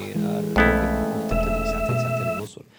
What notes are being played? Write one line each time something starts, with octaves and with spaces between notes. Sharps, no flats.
E3 G#3
B1 F2 A3 B3 C#4 E4 A4
E1 E5
B2